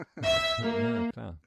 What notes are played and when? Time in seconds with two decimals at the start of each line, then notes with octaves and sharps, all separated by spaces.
0.24 E5
0.62 A#3